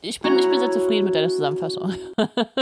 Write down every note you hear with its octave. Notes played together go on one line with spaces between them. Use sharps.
C#4 E4 F#4 A#5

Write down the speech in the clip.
Ich bin, ich bin sehr zufrieden mit deiner Zusammenfassung.